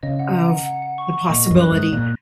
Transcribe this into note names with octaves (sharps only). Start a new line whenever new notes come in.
C#3 D#5
F#5
A#5
F#5
F#5
F#5
C#6
C#6
A#2 D#5
D#5
F#2
F#6
G#2
D#6
A#2 F#6